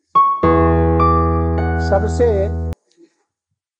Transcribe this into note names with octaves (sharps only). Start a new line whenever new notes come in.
C#6
E2
D6
F#5